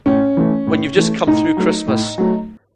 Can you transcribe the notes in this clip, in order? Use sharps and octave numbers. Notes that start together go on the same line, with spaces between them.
A2 C#4
E3 A3
A2
E3 A3
A2 D#4
F#3 A3
A2
F#3 A3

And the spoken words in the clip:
when you've just come through Christmas